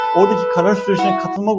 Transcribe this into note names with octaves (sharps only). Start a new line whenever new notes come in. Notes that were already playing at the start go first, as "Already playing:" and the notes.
Already playing: A4 B4
E4 F#4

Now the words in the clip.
oradaki karar sürecine katılmak